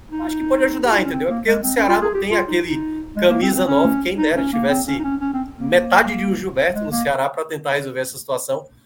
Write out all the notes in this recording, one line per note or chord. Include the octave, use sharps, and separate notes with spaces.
D#4
G4
F4
D#4
C#4
C4
A#3
G#3
C4
C#4
F4
G#4
G4
F4
D#4
D#4
G#3
A#3
C4
C4
C#4
D#4
C#4
A#3
C4
C#4
D#4
C#4
C#4
C4
A#3
G#3
A#3